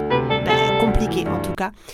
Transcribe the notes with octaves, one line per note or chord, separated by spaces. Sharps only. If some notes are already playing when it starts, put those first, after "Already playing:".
Already playing: D2 D3
C3 B4
G3 A4
C3 A4
G3
D2
E3
G2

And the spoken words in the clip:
bah, compliqué en tout cas